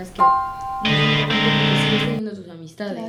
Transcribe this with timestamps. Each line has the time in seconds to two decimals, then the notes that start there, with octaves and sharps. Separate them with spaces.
0.19 F5 G5 C6
0.86 D3 B4 D#5
1.31 D3 G#3 C4 A#4